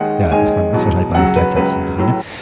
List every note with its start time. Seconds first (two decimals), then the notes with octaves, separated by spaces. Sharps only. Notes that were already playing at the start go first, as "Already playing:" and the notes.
Already playing: D#2 D#3 G#3 F#5
0.31 D#2 D#3 G#3 G#5
0.73 E2 B2 F#3
1.15 F#2 C#3 F#3 F#5
1.36 B4
1.56 C#2 C#3 F#3 B4
1.98 A2 F#3